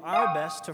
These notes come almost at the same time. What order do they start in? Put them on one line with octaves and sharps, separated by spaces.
F5 D#6 C#6 G5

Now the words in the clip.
our best to